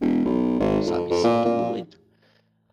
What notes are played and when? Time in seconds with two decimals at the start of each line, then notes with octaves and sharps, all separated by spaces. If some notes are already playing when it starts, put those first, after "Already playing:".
0.01 E1
0.25 B1
0.60 G#1
0.87 F2
1.10 F2
1.24 A#2
1.45 A#2